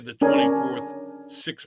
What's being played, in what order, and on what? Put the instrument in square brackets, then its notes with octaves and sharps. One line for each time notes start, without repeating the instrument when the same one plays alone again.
[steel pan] C#4 D4 A#4 G#5